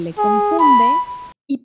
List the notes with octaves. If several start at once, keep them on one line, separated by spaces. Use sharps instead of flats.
G#4
B5